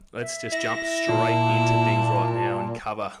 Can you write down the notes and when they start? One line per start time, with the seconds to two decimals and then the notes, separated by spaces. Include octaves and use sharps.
0.21 E5
0.52 E4 A#6
1.09 A#2 A5